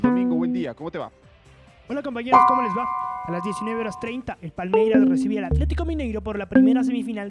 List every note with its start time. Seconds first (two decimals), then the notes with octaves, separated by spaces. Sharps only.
0.04 B3
2.32 F#5 B5 C6 D6
4.74 A4
4.94 C4
5.51 D2
6.55 C4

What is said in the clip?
Domingo, buen día, ¿cómo te va? Hola compañeros, ¿cómo les va? A las 19 horas 30, el Palmeiras recibe al Atlético Mineiro por la primera semifinal